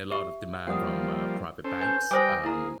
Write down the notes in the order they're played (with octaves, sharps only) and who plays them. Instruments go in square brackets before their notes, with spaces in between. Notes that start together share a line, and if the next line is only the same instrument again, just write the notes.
[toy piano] G4 [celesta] E5
[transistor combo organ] F3 G3 A#3 [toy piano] F#5 D#6
[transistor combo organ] C#4 A4 C5
[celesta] B4 G#5 G6
[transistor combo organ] G3 B4 G5 [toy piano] C5 G#5 [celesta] D6 D#6 A#6
[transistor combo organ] A#3 G#4 [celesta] E4 A#5